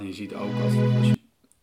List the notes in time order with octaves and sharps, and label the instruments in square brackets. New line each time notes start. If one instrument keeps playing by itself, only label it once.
[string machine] B2 G#3 B4
B4